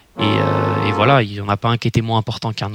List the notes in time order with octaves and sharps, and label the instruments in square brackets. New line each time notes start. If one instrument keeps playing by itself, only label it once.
[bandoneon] F#3 A#3 C#4 F4 A4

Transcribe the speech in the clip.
Et, euh, et voilà il n'y en a pas un qui était moins important qu'un